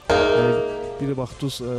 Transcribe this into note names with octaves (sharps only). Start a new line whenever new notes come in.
A#3 D#4 G#4 A#4 E5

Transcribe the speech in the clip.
Yəni biri baxdınız